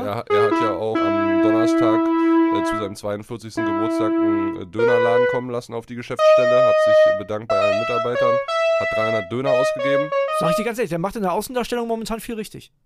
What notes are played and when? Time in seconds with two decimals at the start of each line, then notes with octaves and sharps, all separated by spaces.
0.30 G#4
0.51 E4
0.95 E4
3.57 E4
4.79 A#4
4.88 B4
6.19 D#5
7.50 E5
7.61 D#5
7.72 E5
8.15 C#5
8.48 E5
9.46 D#5
9.79 C#5
10.12 C#5
10.28 D#5
10.44 D#5